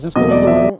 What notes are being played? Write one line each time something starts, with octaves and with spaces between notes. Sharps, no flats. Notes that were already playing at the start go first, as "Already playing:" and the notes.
E2 B2 F#3 A3 C4 D#5
D5
E5